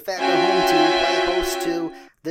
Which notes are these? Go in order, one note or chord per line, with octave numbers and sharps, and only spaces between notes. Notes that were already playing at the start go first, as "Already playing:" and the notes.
C#4 F4 F#4 E5 G5 G#5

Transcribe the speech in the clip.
facto home team, play host to the